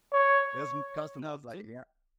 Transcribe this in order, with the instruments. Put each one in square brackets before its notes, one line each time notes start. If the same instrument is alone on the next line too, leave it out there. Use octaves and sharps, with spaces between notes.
[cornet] C#5